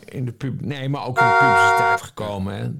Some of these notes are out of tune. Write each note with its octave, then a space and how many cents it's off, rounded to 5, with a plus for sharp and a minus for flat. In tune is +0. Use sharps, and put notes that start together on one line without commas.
F#4 +30 A#4 +0 F5 +0